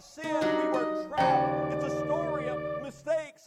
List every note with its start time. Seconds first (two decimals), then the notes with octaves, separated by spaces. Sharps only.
0.24 D#4
0.41 F#3 G3 D4 D#4
0.74 D#5
1.18 D#2 C#3 F3 F#4 D5 G5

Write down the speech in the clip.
sin. We were trapped. It's a story of mistakes